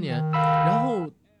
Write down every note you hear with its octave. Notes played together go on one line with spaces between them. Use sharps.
D#3
F5 B5 E6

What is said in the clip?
年。然后